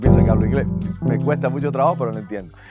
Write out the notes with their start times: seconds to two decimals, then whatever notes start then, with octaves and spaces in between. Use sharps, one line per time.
0.06 F#1 A#2 F3 G3
1.02 C3 E3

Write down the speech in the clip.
piensa que hablo inglés. Me cuesta mucho trabajo, pero lo entiendo.